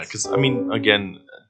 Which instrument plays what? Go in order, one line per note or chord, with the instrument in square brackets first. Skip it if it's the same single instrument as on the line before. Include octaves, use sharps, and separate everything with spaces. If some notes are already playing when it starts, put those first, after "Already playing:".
[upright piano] G4
B4
C#4